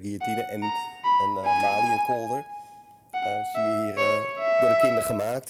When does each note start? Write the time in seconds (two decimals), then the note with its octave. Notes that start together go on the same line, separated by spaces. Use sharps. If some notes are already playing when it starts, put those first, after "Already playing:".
0.21 F#5
0.62 A#5
1.04 B5
1.47 G#5
3.14 F#5
3.55 E5
3.97 C#5
4.39 E5